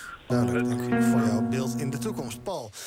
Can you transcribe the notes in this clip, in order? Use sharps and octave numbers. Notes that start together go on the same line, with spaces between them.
B2
A#3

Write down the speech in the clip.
Duidelijk, dank voor jouw beeld in de toekomst. Paul,